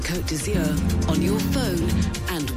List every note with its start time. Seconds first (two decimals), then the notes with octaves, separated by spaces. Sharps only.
0.54 E3 F#3 C#4
0.76 E2 G3 A3
1.07 D1 D#2 F#3 C#4
1.81 E2 A2 F#3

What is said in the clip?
Côte d'Azur, on your phone and